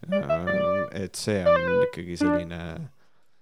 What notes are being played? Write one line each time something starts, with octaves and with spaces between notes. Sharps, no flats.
D5
E5
D5
D5
C5
B4
D4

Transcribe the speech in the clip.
Äh, et see on ikkagi selline